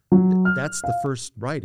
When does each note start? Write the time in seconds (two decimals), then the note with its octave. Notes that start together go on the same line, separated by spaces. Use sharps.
0.12 F#3
0.45 F6
0.84 F5